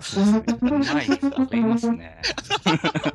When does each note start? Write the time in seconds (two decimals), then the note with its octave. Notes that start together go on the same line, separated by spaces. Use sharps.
0.16 G3
0.24 G#3
0.33 A3
0.47 A#3
0.62 B3
0.70 D4
0.77 C#4
0.92 D4
1.08 C#4
1.22 C#4
1.38 C4
1.53 A#3
1.62 A3
1.71 A#3
1.83 A#3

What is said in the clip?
そうですね。うまいこと言いますね。